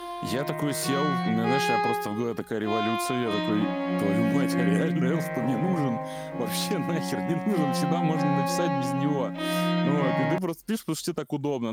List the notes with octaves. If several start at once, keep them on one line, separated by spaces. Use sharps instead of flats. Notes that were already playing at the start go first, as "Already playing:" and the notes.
Already playing: F4
D#3
F3 F#4
G#4
F4
F3 D#4
F#3 C#4
F3
F3
F3
D#3 C4
C#3
D#3
F3 C#4
F#3
F3 C4
F3 C#4
F3
F3
F3 D#4
D#3 C#4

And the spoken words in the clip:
Я такой сел, у меня, знаешь, я просто в голове такая революция, я такой, твою мать, а реально else-то не нужен. Вообще нахер не нужен. Всегда можно написать без него. Вот. И ты просто пишешь, потому что тебе так удобно.